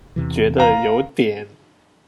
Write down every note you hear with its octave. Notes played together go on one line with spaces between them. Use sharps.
E2 C3 E3
F5 A#5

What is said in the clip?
觉得有点